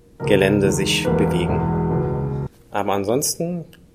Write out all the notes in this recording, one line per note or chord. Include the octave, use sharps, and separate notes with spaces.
C#2 B2 G#3 A#4
E2 D#3 G#3
E1 E2 B2 G3 A#3 B4
E1 E2 B2 G#3
C#2 B2 G#3